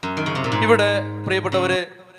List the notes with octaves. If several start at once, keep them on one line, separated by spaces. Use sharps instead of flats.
F#2
D#3
C#3
C3
A#2
G#2
C#3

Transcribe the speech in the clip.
ഇവിടെ പ്രിയപ്പെട്ടവര്